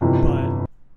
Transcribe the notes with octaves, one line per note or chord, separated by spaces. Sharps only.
G1 F2 C3 E3